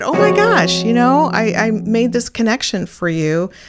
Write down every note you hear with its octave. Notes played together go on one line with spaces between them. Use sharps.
F2 G#3 F#4 C#5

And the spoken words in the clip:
Oh my gosh, you know, I, I made this connection for you.